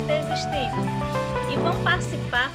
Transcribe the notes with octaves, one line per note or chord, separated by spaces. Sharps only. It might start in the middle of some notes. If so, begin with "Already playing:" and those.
Already playing: D3 A3
E5
F#5
G5
C3 G3 B5
A5
D5
C5
B4
B2 F#3 A3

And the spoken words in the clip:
ter existido. E vão participar